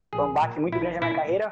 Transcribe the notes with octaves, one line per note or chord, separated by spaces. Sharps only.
A#1 G#4
A#2
A#1 E4
A#2 E4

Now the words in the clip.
um baque muito grande na minha carreira.